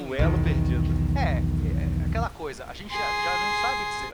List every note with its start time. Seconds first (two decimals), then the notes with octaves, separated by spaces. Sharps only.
0.19 B1 E2 D#3
2.92 G#4 C6